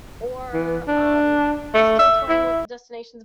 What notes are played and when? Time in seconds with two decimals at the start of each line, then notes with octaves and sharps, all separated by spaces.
0.53 E3
0.88 D4
1.74 A3
1.99 E5
2.29 E4